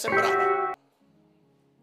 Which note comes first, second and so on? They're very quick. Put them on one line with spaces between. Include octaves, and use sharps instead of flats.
C#5 G4 E5 F#4